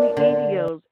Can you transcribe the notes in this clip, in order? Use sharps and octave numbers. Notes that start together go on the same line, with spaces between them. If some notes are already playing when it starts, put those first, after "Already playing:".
Already playing: A#3 D4
D3